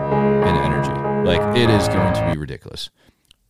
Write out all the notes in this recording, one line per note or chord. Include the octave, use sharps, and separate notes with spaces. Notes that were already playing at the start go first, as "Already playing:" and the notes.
Already playing: C#2
G#3
C#2
C#2
G#3
G#2
A1
A1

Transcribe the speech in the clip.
in energy. Like it is going to be ridiculous.